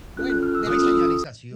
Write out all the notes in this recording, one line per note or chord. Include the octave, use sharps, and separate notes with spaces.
C#4 F4 A4 F#6
F#6
F6
E6
C#4 F4 A4 D#6